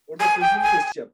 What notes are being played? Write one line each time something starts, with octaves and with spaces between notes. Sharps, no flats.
G#5
G5
G#5